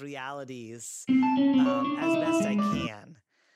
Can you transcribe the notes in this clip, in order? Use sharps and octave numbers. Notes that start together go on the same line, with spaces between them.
C4
A5
C#4
C4
C#5
D4
E4
D#4
E4
G#3
D5
E2